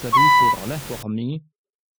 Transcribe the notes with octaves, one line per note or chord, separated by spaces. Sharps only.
C#6
B5